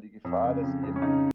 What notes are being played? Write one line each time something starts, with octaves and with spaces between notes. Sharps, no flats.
F2
C#3
F2
F2
C#4
C#3 D#4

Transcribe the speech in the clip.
die Gefahr, dass eben die